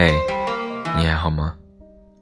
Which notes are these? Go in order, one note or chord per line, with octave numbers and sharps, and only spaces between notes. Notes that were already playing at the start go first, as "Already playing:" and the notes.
C5
G3
A#3
E3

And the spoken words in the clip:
嘿，你还好吗？